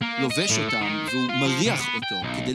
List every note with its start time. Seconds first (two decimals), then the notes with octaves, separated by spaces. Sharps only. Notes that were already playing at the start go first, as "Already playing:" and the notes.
0.01 A#3
0.30 D#5
0.50 A2
0.69 A4
0.81 D#3
1.08 C5
1.29 F4
1.45 F3
1.66 C3
1.80 B3
2.03 G5
2.23 B1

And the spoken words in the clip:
לובש אותם והוא מריח אותו כדי